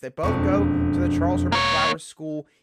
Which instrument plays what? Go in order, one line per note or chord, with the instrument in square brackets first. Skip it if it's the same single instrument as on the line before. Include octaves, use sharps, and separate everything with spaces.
[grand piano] E1 C#6 [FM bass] F2 [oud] D3 C#4 D4
[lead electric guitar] A#3 C#5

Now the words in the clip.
They both go to the Charles Herbert Flowers School